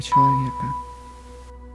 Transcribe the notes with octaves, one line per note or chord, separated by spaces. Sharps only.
B5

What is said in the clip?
человека.